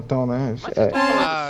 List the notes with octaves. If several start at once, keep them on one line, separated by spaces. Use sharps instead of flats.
C4 C#4 A5 C6